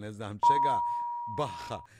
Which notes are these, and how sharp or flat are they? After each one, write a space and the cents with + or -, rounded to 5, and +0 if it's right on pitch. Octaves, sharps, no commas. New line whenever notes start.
A#5 +40